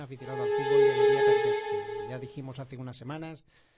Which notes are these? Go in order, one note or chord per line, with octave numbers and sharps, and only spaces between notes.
G#4 A4